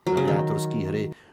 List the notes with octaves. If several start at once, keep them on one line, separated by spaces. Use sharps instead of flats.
F#3
C#3
D#3